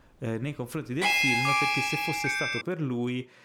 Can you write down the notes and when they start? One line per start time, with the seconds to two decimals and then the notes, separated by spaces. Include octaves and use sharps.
1.02 G#5 B6 C7 E7
1.45 D6 D7
2.24 G6 C#7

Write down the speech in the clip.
eh, nei confronti del film perché se fosse stato per lui